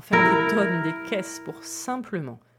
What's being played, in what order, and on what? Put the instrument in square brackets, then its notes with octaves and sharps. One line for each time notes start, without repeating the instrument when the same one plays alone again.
[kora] E4 A#4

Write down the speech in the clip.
faire des tonnes, des caisses pour simplement